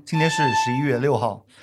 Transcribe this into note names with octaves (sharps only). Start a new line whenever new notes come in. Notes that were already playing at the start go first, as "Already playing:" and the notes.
A5